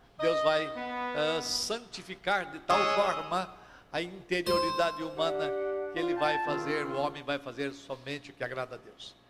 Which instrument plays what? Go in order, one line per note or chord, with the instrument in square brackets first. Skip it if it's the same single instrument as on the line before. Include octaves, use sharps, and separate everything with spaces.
[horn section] D#5
B3
[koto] G#3 G#4 [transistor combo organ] C#5 D#5 E6 [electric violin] D#6
[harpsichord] C5
[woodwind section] D4 G4 F#5
F4 C5
G5 A5
C#2 G#2 D#3 C4 F4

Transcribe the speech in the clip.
Deus vai uh, santificar de tal forma a interioridade humana que ele vai fazer, o homem vai fazer somente o que agrada a Deus.